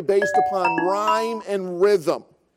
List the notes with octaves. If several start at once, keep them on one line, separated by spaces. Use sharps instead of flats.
D5
F#5
A#5
D#4
B5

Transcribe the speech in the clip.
based upon rhyme and rhythm.